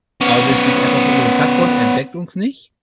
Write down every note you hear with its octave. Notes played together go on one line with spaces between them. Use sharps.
B3 C#4